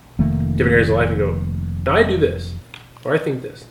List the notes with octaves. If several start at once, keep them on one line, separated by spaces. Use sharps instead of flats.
F1 D#3 A3 A#3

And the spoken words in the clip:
different areas of life and go, now I do this, or I think this.